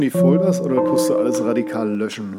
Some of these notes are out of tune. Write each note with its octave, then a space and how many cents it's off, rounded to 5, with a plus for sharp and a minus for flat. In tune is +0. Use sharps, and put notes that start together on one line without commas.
F3 +0 C#5 +0
D#4 +15 C5 -15 A5 +0